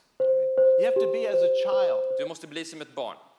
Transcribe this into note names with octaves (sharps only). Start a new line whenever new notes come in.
C5
C5
G4
C5
C5
C5